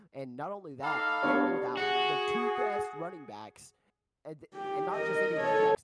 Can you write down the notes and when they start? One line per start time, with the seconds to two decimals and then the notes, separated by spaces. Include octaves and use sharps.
0.83 D#4 A4 F5 B5 D6 F6
1.23 B3 D4 G4 C#5
1.77 F#4 G#4
4.53 G4
4.92 A#4 D#5
5.40 A4 C#5